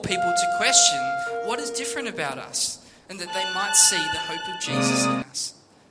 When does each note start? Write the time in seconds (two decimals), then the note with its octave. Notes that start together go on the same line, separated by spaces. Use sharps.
0.11 F5
1.29 A#4
3.26 A5 F#6
4.67 C3 G#3 A#3 D5 D#6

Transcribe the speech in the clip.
people to question what is different about us and that they might see the hope of Jesus in us.